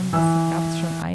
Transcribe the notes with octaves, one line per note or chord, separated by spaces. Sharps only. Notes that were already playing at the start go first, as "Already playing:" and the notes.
E3 E6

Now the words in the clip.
Ähm, das gab es schon einmal.